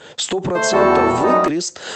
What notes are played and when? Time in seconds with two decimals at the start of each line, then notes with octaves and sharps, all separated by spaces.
0.55 A3 C5
0.73 E2 G3 F#4 A4
1.23 F#2 D#4